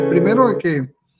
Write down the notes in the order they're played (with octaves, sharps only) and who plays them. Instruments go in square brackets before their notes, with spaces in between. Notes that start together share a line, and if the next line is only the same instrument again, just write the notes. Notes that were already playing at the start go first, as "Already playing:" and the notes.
Already playing: [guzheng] C#3 E3 A3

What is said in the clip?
primero, que